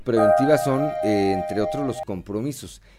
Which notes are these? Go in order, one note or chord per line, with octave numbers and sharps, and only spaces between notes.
D#5 F5 G5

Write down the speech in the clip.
preventiva son, eh, entre otros, los compromisos